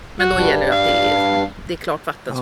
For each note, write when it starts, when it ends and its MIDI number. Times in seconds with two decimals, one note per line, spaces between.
0.20 0.51 66
0.37 1.43 43
0.37 1.43 55
0.37 1.43 62
0.72 1.43 77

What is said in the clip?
Men då gäller det att det är, det är klart vatten Ja.